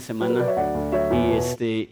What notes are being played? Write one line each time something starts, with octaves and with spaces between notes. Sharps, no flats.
F#3 B4
A#4
F#3 B4 D5
C#5 E5
D2 D5 F#5
D2
F#3 C#5 E5
E2
B2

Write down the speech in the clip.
semana y, este,